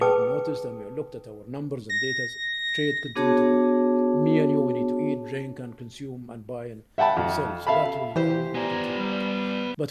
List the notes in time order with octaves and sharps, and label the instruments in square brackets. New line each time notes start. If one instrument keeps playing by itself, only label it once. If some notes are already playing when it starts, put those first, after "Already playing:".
[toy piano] G#4 B4 G5 A5 D6 D#6
[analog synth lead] A#6
[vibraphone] B3 D4 F#4 G#4 C#5 A5
[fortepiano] E5 F#5 G5 A5 B5
F2
A4 E5 F5 A5 B5
[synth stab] E3 [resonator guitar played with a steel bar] G4 C5
[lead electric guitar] B3 D5 [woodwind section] G#5 A#5
[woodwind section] G3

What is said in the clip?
have noticed and we have looked at our numbers and data, trade continue to grow. Me and you, we need to eat, drink, and consume and buy and, and sell. So that will, uh, will continue. But